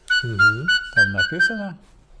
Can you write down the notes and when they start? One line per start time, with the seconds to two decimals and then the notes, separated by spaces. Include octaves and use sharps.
0.10 F#6
0.39 F6
0.68 F#6
0.97 G6
1.18 F#6
1.39 G6